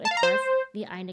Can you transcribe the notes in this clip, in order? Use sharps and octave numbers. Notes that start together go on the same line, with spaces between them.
A5
F5
A#5
C5